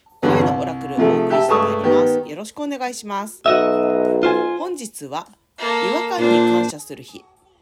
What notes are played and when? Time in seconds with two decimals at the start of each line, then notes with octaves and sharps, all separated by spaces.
0.23 E2 G2 D3 F#3 G3
0.40 C2
0.98 C3 F3 A3 G#4 A4
1.30 G4 E5 A5
1.48 G2 G#3 A3 A5 C#6 D#6
1.83 D#3 B3 G4
3.46 B1 F#4 D#5 E5
4.23 F4 C5 G#5
5.59 A#3 A4
6.18 A#2 D4 C5